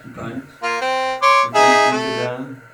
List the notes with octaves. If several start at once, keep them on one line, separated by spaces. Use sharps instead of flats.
A#3 F4
C4
C#5 C6 D6
D#4 G#4 E5
A3